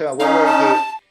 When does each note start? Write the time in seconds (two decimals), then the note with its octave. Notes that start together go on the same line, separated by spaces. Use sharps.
0.20 C#4 D#4 F5
0.46 A5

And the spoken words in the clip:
me acuerdo de que